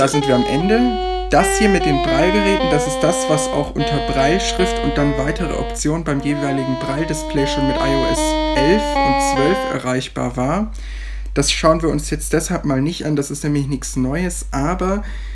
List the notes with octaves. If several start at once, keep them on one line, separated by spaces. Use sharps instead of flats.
A4
G#4
F#4
G4
F#4
F4
E4
D#4
C4
B3
C4
A#3
A#3
A#3
A3
A#3
A#3
E4
F4
E4
D#4
D4
E4
D#4
D4
C#4
C4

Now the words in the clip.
Da sind wir am Ende. Das hier mit den Braillegeräten, das ist das, was auch unter Brailleschrift und dann weitere Optionen beim jeweiligen Braille-Display schon mit iOS 11 und 12 erreichbar war. Das schauen wir uns jetzt deshalb mal nicht an, das ist nämlich nichts Neues, aber